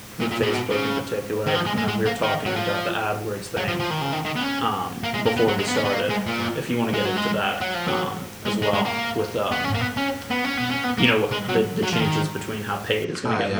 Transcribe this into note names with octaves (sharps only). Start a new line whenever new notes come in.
A#2
A#2
B2
A#2
B2
C#3
D#3
F3
G#3
G#3
G#3
A#3
D#3
F#3
F3
F#3
F3
F3
D#3
C#3
D#3
D#3
B3
C#4
A#3
G#3
A#3
B3
F#3
G#3
B3
C#4
B3
A#3
G#3
A#2
G#3
F#3
G#3
F#3
F3
F#3
G#3
G#3
G#3
A#3
B3
C#4
A#3
B3
C#4
B3
C#4
B3
C#4
B3
A#3
G#3
F#3
F#3
F3
D#3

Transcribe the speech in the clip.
with Facebook in particular, and then we were talking about the AdWords thing um, before we started. Yeah. If you want to get into that um, as well, with um, you know the the changes between how paid is going Ah, to get yeah.